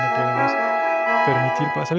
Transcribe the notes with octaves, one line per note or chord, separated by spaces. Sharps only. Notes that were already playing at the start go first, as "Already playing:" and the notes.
Already playing: E5 G#5
A#3
C#4 E4 G4
A#3
E4 G4
A#3 G#5 B5
E4 G4
B3